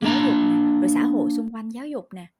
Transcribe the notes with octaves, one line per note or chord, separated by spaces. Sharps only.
A#3 D4 A#5